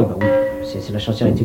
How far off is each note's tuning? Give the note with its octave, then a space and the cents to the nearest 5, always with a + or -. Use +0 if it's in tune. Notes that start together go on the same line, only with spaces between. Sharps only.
D4 +0 C5 +40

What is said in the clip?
eh ben oui, c'est la sincérité